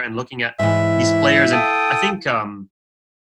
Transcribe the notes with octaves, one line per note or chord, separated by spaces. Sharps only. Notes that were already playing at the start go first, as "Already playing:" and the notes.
G#2 E3 E5
A4 F5 G5 D#6